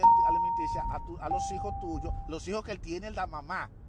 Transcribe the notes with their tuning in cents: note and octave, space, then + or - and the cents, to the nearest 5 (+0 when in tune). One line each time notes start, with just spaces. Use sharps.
A#5 -10
G5 +15